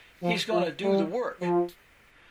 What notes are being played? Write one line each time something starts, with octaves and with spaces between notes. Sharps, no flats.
F3
F3
G3
F3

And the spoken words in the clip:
he's going to do the work.